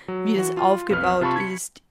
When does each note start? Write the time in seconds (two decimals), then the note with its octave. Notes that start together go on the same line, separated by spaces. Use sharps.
0.08 F#3
0.36 E3 F#4
0.57 F4
0.90 B1 F2 B4 F6
1.21 C3 F4 A5 B5 C#6
1.36 G#6 B6 C#7